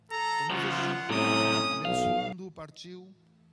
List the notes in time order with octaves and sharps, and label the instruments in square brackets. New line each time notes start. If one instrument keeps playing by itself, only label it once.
[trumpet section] A4 A#5
[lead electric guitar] C#3 F3 [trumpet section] F4 F#5
[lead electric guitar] F#2 C3 [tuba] A2 [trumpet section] C#4 D#6
[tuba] B1 [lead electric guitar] F5